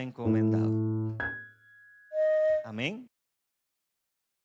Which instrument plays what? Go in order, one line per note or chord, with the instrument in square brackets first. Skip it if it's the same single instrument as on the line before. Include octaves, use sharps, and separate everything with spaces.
[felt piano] A2
G#6
[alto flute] D#5